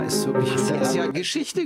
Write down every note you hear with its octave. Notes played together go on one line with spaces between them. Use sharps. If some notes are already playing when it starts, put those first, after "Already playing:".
Already playing: D#3 C4 F#4
G#3
C3
G#3
C4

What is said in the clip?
ist wirklich, da Sie ist haben- ja Geschichte